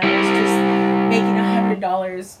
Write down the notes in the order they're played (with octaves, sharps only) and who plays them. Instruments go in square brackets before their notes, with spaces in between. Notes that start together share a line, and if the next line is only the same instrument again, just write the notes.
[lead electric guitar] G3 E4